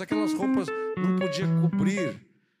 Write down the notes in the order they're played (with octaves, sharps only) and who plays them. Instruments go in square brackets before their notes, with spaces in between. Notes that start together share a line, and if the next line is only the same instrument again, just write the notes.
[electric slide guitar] D#4
C4
A4
F#3
C#5
E3
G3
C#5